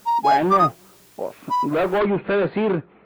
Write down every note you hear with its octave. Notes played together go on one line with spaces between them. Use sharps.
A#5
G#5
D6
D#6
B5